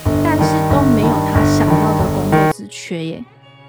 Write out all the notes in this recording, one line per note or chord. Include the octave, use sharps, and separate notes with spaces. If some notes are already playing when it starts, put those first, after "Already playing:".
G1
G2 D#3
G1
G2 D#3
G1
G2 D#3
G1
D#3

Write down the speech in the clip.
但是都没有他想要的工作之缺耶。